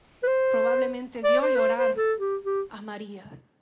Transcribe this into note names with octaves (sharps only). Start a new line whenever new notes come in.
B4
C5
D5
C5
B4
C5
C5
A4
G4
G4